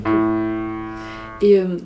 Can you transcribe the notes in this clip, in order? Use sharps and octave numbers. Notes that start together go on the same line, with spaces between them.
A2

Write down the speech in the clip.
D'accord. Et euh,